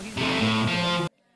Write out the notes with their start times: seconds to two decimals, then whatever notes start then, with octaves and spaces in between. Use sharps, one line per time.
0.17 C3 A3
0.41 A2
0.68 F3